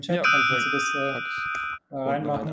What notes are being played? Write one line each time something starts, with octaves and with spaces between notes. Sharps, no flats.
D#6 E6 F#6 G6 D7 D#7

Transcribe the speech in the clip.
Chat, ja, dann kannst du das äh, ich reinmachen.